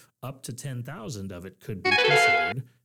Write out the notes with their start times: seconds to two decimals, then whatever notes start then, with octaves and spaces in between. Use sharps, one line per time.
1.85 F#4
1.91 G#5
1.97 B4
2.04 A4
2.10 F5